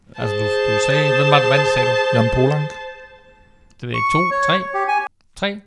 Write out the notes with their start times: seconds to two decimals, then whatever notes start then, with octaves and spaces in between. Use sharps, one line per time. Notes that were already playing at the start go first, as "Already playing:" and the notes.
0.20 G#4 C5 A5
3.94 C#6
4.31 C#5
4.74 G4
4.88 G#5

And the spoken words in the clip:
Altså, du, du sagde... Hvem var det vandt, sagde du? Jan Polank. Det ved jeg ikke. To? Tre? Tre?